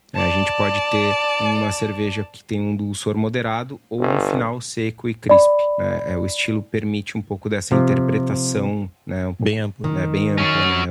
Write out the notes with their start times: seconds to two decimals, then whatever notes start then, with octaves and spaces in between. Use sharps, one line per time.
0.15 D5 A5
3.99 G1
5.29 D5 B5
7.72 C3 F3
9.84 D#3
10.38 F#3 C#4